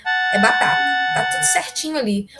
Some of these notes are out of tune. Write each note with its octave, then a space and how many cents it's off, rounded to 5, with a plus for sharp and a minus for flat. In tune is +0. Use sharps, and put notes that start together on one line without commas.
F#5 +0 A5 +0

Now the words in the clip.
é batata. Tá tudo certinho ali.